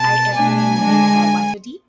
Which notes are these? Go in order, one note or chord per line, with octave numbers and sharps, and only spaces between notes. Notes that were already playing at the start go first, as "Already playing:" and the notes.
Already playing: B2 A5
B2 A3 D4 G#5
D3 G#3 D4